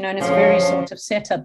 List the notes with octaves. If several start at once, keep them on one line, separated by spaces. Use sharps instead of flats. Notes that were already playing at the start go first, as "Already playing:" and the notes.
F#2 D3 F3 C#4